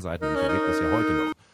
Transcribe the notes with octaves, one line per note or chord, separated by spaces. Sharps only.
D#4 A#4
C#4
D#4
A4
A#4